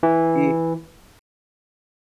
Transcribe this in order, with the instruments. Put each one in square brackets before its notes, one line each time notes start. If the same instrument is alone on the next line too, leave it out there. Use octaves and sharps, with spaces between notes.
[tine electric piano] E3